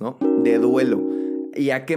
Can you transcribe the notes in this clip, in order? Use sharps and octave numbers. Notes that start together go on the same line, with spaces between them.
C#4 D#4 F#4 A#4